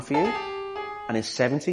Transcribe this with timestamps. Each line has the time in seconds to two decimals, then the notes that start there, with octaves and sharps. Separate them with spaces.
0.14 A4
0.25 G#4
0.35 G4
0.76 G#4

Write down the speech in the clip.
for you. And in 70